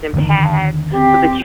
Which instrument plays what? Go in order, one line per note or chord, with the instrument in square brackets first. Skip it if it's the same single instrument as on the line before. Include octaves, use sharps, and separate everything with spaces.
[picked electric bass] E2 D3 D#3
[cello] C4 [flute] G4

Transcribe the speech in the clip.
and pads so that you